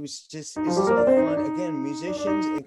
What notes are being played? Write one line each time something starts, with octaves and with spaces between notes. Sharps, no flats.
D#4
F3 F4
G3 G4
A#3 A#4
D4 D5
C4 C5
D#4
D4
D#4
D4
D4
D#4